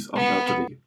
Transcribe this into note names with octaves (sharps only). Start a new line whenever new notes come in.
B3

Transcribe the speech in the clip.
aan uit te leggen.